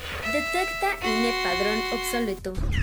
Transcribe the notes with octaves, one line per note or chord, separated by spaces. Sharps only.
E5
F#4 C6